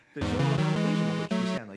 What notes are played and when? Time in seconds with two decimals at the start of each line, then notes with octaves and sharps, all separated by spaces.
0.21 E2 G#2
0.39 C#3 E3
0.58 D#3 F#3
0.76 E3 G#3
1.31 F#3 A3